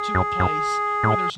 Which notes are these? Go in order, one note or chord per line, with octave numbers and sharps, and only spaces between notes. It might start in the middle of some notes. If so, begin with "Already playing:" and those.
Already playing: G#4
F#2
F#2
A2